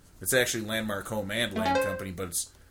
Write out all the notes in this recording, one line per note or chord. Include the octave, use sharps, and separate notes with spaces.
A3
C#4
C5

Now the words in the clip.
It's actually Landmark Home and Land Company, but it's